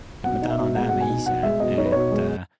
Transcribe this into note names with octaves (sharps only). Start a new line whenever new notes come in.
B2 F#5
D#4
E5
B2
G#3 F#5
B2 F#5
G#5
D#4
B2 F#5
G#3 E5
B2 D#5
D#4 C#5
B4
B2 C#5
G#3